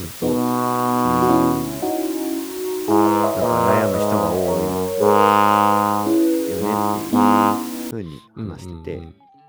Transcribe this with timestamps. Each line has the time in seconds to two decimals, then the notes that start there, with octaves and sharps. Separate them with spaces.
0.22 B2 B3 D#4
1.22 F#4
1.28 C#4 E4
1.82 D#4 F#4
2.88 G#2 E4 G#4
3.06 B4 D#5
3.23 C#5 E5
3.41 A#2 B4 D#5
3.68 C#5 E5
3.94 G#2 B4 D#5
4.47 F#2 A#4 C#5
5.00 G#2 G#4 B4
6.06 C#4 E4
6.59 G#2
7.13 G#2 B3 D#4